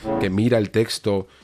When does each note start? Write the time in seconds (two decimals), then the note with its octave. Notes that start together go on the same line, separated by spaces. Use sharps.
0.03 A2
0.07 C#3
0.10 E2